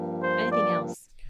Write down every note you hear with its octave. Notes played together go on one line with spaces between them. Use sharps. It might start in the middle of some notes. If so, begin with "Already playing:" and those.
Already playing: G2 F3 A#3
C5
D5